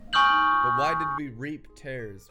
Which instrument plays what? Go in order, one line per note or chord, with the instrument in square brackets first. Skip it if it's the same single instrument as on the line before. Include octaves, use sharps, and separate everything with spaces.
[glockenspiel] G#5 C#6 D#6 F6 G6 F#7